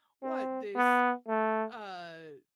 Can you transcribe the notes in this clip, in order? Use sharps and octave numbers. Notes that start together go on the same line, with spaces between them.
C4
B3
A3